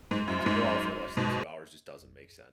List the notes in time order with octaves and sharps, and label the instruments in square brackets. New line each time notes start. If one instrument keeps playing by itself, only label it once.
[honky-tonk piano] G#2
F#2
F#2
G#2
G#2 B2